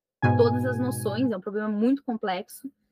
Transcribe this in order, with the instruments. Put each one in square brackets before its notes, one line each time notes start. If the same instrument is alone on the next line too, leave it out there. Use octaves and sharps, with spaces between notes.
[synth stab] G#2 B2 G#5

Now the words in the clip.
todas as noções, é um problema muito complexo,